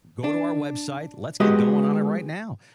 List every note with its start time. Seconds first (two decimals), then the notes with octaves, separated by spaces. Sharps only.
0.24 D4
1.40 G#3 B3 F#4 G4 D#5